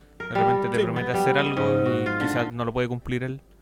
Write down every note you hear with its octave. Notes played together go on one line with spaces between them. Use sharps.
A#4
G3
B3
G3
D#5
G#2
F#4
F4
D3